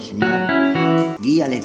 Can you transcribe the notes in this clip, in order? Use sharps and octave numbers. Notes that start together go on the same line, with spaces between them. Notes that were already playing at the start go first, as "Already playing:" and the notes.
F#3 F#4
C#4 E4
E3 F#4